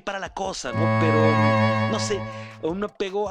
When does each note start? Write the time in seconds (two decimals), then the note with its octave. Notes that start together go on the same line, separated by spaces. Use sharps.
0.71 A2 C#5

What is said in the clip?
para la cosa, ¿no? Pero mm, no sé, un apego